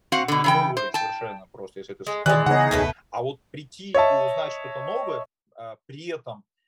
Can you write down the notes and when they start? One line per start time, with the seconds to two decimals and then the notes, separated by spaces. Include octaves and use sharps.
0.12 C4 F#4 F5 F#5
0.28 B2 D3
0.44 C#3 E3 G5
0.77 C5
0.94 G5 A5
2.07 G#3
2.26 D#3 E3 G#3 D5 F#6
2.46 C#3 B3 D#4 G#4 C#5 F#5
2.71 E1 C#2 B2 A3 B4
3.94 C#5 D#5 E5 A5